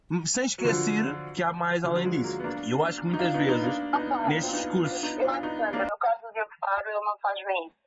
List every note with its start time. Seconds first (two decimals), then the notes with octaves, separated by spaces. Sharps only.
0.58 F#3
0.65 D3 F3
1.84 D3 F3
1.94 F#3
2.04 F3 G#3
2.24 F#3 A#3
2.40 B3
2.44 A#3 D4
3.13 D#4
3.19 D4 F4
3.34 B3 D#4
3.49 B3 D#4
3.63 A#3 D4
3.93 B3 D#4
4.24 A#3 D4
4.43 F4
4.53 B3 D#4
4.84 D4 F4
5.03 B3 D#4
5.23 D4 F4
5.43 B3 D#4
5.73 A#3 D4